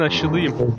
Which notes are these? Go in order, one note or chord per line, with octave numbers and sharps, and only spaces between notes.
F2
E2
D#3
D3
A#2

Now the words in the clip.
aşılıyım. Evet.